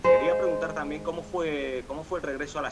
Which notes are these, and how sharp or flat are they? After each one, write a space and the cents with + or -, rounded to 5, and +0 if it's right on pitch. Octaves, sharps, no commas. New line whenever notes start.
G#3 +0 C5 -15